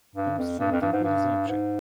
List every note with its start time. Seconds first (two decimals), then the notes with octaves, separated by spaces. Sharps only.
0.15 G2
0.38 F2
0.59 G2
0.71 F2
0.81 G2
0.92 G#2
1.04 G2
1.48 G#2